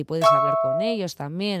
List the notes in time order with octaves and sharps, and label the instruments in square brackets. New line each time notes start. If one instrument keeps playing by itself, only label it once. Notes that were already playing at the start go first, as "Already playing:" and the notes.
[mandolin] E5 C#6 E6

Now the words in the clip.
y puedes hablar con ellos también.